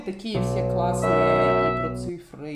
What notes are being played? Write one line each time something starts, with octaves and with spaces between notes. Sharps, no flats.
B1 D6
F#2 E5